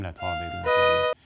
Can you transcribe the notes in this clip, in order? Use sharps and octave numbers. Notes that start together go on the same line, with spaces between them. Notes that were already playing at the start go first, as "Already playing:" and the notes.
F5
B4 D#5